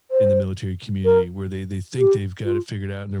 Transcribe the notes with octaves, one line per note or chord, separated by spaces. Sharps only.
C5
A#4
G4
F4